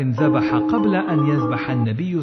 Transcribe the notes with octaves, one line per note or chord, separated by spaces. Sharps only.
D#4 G#4 C5 C6
D#4 G#4 C5
D#4 G#4 C5 C6
C6
C#6
D#4 G#4 C5 D6
D6
C#6
D4 F#4 B4 D6
D4 F#4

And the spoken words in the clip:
ذبح قبل أن يذبح النبي